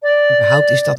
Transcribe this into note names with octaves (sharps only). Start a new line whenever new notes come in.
D5